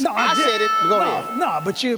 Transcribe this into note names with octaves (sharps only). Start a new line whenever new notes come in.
A4